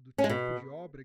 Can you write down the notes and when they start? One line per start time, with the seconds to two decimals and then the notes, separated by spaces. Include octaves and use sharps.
0.18 C#4
0.24 G#3
0.29 B2